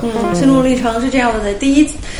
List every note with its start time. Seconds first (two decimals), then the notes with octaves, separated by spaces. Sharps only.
0.16 A#3
0.24 F4
0.32 F3
0.40 E3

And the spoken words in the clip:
嗯，心路历程是这样的：第一，